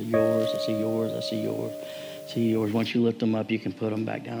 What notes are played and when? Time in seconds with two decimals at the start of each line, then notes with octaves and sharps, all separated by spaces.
0.14 C#5 D#5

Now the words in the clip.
Yours. I see yours. I see yours. I see yours. Once you lift them up, you can put them back down.